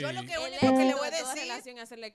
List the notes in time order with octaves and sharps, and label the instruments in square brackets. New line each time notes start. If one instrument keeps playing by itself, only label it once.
[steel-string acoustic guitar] C4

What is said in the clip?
Yo lo que El único que le voy a de toda decir relación es hacerle